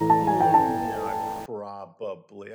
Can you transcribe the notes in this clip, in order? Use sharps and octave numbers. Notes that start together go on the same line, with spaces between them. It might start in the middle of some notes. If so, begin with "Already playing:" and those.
Already playing: A2 E3 A#5
A5
G#5
G5
A5